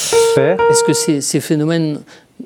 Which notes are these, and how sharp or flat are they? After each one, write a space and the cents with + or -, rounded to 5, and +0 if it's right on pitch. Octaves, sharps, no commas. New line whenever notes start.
A#4 -25
A#4 +0